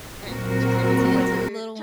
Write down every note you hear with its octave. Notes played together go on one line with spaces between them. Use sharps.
A#2 F#3 C4 F#4 A#4